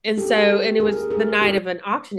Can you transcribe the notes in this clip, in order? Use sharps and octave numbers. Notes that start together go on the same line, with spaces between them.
G4 A4
G#4 A#4
G#4 A#4
G4 A4